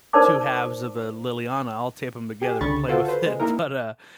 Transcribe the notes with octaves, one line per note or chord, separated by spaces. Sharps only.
D#4 A#4 C5 D5 A5 D6
G4 G#4
C#2 D3 B5 C#6 A6
F4 F#4 A4 C5
B4 C5
G#3
G#3 A#3 D#4 E4 A#4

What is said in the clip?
two halves of a Liliana, I'll tape them together and play with it. But uh,